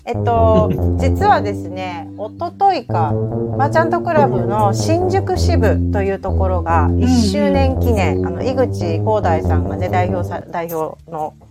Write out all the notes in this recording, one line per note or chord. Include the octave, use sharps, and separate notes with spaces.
G#2
F2
F#2
F2
F2
G2
A2
A2
A#2
A2
A#2
B2
A#2
A2
G#2
G2
E2
F2
E2
F2
E2
F2
F#2
G2
G#2
F#2
F2
G2
G#2
G2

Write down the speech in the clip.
えっと、 実はですね、おとといか、マーチャントクラブの新宿支部というところが1周年記念、あの、井口光大さんがね、代表さ、代表の